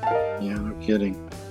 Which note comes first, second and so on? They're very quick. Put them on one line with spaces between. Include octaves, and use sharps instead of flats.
A5 F5 A#4 D#5